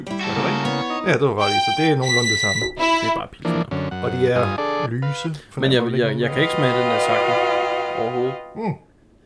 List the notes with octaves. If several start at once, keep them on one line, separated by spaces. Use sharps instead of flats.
G3 E4
F#4 A4
C#3 A#3
B3 C#5
D#4
G5
B6
E4
E3 F3 A#3 D4
F#2 D3 C#4
F#2 F#5
G2 F4 G#5 D#6
D4 G#4 A4 D5
B4 F5
F4 F#4 B4 D#5 F5 G5